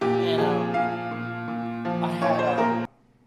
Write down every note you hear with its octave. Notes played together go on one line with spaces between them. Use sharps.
A#2 G4
F3 G#4
A#2 F5
A#2
A#2
F3
A#2 C#5
C5
A#2 A#4